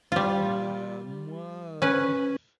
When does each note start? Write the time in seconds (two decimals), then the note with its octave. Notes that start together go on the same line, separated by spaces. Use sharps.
0.12 G3 F4
1.82 C#4 B4